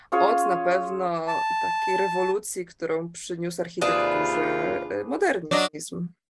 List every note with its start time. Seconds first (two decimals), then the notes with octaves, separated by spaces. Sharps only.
0.12 C#4 F4 G#4 C#5
1.28 A5
3.81 D#2 C3 D4 F4 G#4 B4
5.51 F#3 D4 D#5